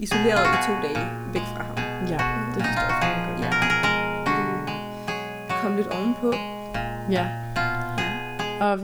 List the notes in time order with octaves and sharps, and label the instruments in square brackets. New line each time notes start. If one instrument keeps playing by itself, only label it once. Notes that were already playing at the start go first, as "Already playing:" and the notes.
[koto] B2 G#4
F4
F#4
B2 G#4
A#2
G#3
B2 G#4
B2 F#4
A#2 D#4
F4
F#4
F3 G#4
B2
A#4
G#4
A#4
G#3 A#4
D3 F#4
G#3
F#3 G#4
F#3 F#4
G#3
G#3
A#2
A#2
B2 F4
B2 G#4
G#3 G#4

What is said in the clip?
isoleret i to dage væk fra ham. Ja, det Øhm, forstår jeg fandme godt. Ja, og lige komme lidt ovenpå. ja. Ja. Og